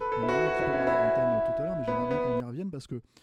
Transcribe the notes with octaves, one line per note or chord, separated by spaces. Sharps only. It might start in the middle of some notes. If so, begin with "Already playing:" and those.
Already playing: A4 B4
A4
E4
F#4
F#4
E4
C#4
E4
B3
B3